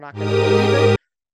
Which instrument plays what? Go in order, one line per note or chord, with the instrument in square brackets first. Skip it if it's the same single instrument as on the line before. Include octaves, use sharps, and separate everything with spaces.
[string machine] G#2 G4 A#4 D#6